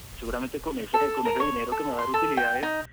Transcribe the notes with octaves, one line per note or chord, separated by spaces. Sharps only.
A4
A#4
C#5
A4
C6
A4
G5
D#4